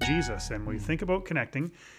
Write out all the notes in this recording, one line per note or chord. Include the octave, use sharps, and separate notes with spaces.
D#1 F#2 F#5 G#5 A#5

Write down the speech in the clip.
Jesus. And when mm. you think about connecting,